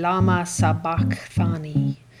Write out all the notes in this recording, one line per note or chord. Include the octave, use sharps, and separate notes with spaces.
G#2 F#3 A3 C4
G#2 F#3 A3 C4
G#2 F#3 A3 C4
G#2 F#3 A3 C4
C#3 G#3 C#4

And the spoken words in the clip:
lama sabachthani.